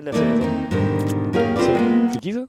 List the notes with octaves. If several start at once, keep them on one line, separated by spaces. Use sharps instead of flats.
E3 A3 A#3 D#4 D5
D#3 C4 D#4
G#2 B2 D3 D#3 G3
A#3 C#4 G4 G#4 A#4 F5
C4 F4 A4 B4 D5
G#3 A#3 B3